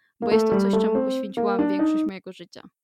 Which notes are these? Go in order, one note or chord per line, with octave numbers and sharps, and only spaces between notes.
A#3
A3
G3
A3
C4
A#3
D4
D#4